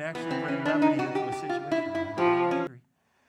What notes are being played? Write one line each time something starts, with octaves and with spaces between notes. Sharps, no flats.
E3 B3
C4
C#4
D4
D#4
F#4
G4
G4
F4
E4
E4
F3 G4
C#4